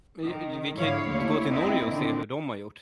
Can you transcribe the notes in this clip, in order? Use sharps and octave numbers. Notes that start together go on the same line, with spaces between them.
D#3
G#2 D3 F3 E4 C#5 F5
D#2 D3 A3 E4 C#5
C4 D#4 E4
D3 D#3 C4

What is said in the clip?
Vi kan ju gå till Norge och se hur de har gjort.